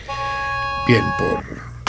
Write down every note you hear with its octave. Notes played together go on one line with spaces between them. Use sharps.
C#5 G#5